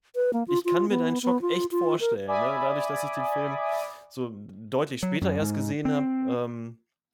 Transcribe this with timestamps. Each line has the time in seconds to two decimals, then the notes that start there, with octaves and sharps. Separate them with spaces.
0.15 B4
0.33 A#3
0.48 F4
0.65 F4
0.89 B3
1.23 B3
1.42 F4
1.71 F4
2.00 A#4
2.27 D5 E5 G#5 B5 D6 D#6
5.03 F#3
5.21 F#2
5.42 G#2
5.85 C4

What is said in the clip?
ich kann mir deinen Schock echt vorstellen, ne? dadurch, dass ich den Film so deutlich später erst gesehen habe. Ähm,